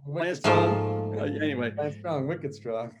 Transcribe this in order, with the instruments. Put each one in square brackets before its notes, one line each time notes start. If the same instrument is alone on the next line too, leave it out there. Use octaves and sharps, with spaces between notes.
[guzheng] G#2 F3 A3 A#3 F4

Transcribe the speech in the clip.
Plant strong. Uh, anyway, Plant Strong, Wicked Strong.